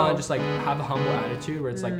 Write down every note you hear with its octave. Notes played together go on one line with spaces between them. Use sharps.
D3 G#3 B3
D3 G#3 B3